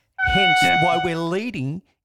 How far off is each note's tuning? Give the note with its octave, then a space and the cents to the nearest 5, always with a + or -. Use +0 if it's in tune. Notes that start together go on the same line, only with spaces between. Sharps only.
F#5 +0